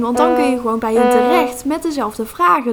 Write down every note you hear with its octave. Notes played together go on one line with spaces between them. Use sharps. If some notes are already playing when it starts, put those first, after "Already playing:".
B3
B3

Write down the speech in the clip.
Want dan kun je gewoon bij hun terecht met dezelfde vragen.